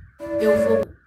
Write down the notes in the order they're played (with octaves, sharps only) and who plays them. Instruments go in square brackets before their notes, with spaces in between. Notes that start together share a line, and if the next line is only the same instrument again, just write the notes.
[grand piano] E4 [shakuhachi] D5
[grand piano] A3 [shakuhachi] D5
[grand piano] G2 [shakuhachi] C#5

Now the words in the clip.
eu vou